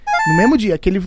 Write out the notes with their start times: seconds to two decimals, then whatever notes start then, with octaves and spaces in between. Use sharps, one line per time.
0.07 G#5
0.13 F5
0.19 A5